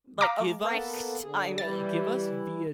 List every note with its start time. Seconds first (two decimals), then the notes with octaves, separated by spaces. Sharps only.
0.21 F5 A#5 D6
0.60 A#3 B3 A4
1.22 D3 G#4
1.58 E3 G3 E4 A6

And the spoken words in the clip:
like Give erect. us- I mean, give us via